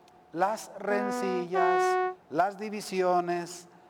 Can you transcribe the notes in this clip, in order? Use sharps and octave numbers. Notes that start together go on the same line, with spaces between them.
B3
F#4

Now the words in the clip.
las rencillas, las divisiones,